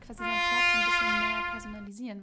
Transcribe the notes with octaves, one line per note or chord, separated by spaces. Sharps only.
F4